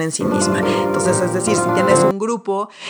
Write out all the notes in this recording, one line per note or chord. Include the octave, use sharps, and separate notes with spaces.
G2 F3
D4
F4
F4
G2 F3 A#4
A#4
F4
A#4
A#2 F3 G4
A#2 F3 F4
F4
D4
C4
D3 F3 C4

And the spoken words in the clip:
en sí misma. Entonces, es decir, si tienes un grupo